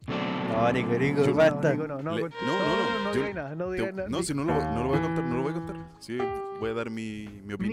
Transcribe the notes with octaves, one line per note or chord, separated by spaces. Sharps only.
B2 D3 F#3 A3 C4 D4
A#4 C5
D#2
E3
G4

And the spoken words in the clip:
No, Nico, Nico, Nico no, basta. Nico no. No, Le- no, no, no, no, no, no yo- nada. No te- nada. no, si no lo, no lo voy a contar, no lo voy a contar. Sí, voy a dar mi, mi opinión.